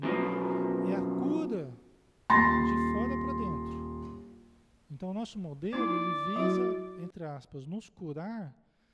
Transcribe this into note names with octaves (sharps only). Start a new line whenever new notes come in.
F#2 B2 F3
D#1 C6 A6 A#6
A#3 D#4 E4 D5
F#3 E4 F#4